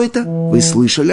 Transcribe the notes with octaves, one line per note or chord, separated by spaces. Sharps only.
E3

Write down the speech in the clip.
это? Вы слышали